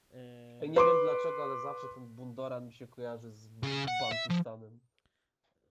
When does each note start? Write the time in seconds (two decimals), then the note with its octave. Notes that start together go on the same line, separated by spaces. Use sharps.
0.76 B4 C6 D6
3.63 C#3 G#4
3.88 F#5
4.12 E5
4.30 F3